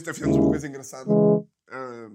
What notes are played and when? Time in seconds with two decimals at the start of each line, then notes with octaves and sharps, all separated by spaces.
0.22 D#2 C#3 G#3 C#4 E4
1.05 C#3 E3 G#3